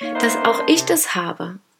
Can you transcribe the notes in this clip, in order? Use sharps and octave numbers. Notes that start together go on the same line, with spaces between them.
A#3 D#4 C#5 F5
A#3 B3 C5 D#5 E5 A#5
C#4 A#4 D#5
A5
C3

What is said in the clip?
dass auch ich das habe